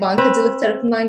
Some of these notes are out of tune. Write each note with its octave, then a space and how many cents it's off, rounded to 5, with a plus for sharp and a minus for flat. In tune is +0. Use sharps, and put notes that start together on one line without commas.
C4 +25 B4 -5